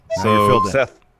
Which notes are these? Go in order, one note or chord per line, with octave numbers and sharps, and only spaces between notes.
E5
A#5
C6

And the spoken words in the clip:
Now So filled in. Seth